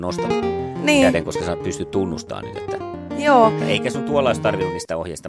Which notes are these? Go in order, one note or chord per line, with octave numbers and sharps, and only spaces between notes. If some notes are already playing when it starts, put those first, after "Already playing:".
F3
A#4
A#3
G#4
F2 G4
C3
F3
D2
D3
D3
A#4
D2 G#4
D3
D2
A#3
G2
G2
G2 A#4
G#4
G2
G4
G2 F4
F2 D4
A#3 D4
D#3 D4
D#3 G#4
A#3
A#3
A#3
F2
D#3
F2 A#4
A#4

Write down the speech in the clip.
nostat niin. käden, koska sä pystyt tunnustamaan nyt, että, Joo. että eikä sun tuolla olisi tarvinnut niistä ohjeista.